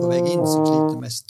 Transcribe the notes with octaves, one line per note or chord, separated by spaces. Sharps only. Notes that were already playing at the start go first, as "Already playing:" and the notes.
Already playing: F3
D#3